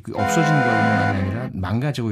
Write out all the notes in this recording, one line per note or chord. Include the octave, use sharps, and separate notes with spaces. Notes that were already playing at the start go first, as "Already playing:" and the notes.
E3 G#3 C4 B4 F5 F#5